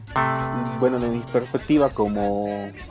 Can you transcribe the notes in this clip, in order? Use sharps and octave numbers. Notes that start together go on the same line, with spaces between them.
C3 A3